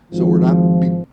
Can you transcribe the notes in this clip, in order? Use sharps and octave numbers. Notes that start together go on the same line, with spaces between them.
G#1 F3